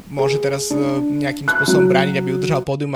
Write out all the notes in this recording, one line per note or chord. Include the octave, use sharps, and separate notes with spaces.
G#4
D4
F#6
F#3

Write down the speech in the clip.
môže teraz nejakým spôsobom brániť, aby udržal pódium,